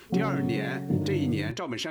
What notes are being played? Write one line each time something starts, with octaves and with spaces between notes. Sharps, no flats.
C#3 F#3 A3
G2 D3 F#3 A#3 D#4